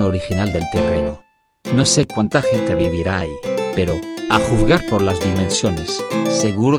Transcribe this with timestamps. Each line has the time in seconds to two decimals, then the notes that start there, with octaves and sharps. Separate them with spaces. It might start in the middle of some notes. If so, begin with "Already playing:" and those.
Already playing: D5
0.31 E5
0.46 F5
0.61 G5
0.76 E2 C3 F3 A3 C4 A5
1.65 E2 C3 F3 A3
2.10 G5
2.31 E5
2.43 C5
2.54 C3 E3 A3 C4 B4
2.84 B4
3.43 C3 G3 C4 B4
3.57 A4
3.73 F4
3.87 E4
4.02 E4
4.17 F4
4.32 C3 E3 A3 C4 E4
4.77 E4
4.88 F4
4.99 G4
5.10 A4
5.21 E2 D3 G3 B4
5.36 B4
5.51 A4
5.66 G4
5.77 F4
5.88 G4
5.99 B4
6.10 C3 E3 A3 C5
6.25 D5
6.40 E5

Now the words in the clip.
original del terreno. No sé cuánta gente vivirá ahí, pero, a juzgar por las dimensiones, seguro